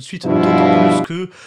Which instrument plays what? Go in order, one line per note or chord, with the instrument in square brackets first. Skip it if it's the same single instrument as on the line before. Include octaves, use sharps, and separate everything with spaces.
[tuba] G2 [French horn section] B2 F3 E4